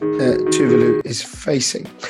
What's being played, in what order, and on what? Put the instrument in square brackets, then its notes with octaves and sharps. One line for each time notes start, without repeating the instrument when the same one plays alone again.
[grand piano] D#3 [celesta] G#4
[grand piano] D#3 [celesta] F#4
[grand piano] D#3 [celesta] F#4
[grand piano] D#3 [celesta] G#4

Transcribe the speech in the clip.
uh, Tuvalu is facing.